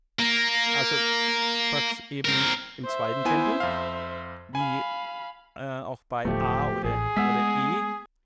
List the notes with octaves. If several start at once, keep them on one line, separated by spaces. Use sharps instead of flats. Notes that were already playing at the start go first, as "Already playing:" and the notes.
A#3
C4 A#4
C5 E5
B3 E4 G#5
F2 F5
F5 G#5 B5
D1 F3 A3 G4
A1 G#4
G#3 A3 B3 F#5 E6 B6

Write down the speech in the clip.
also praktisch eben im zweiten Tempel, wie äh, auch bei A oder, oder E.